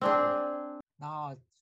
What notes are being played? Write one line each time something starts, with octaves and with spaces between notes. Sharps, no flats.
C4 D4 G#4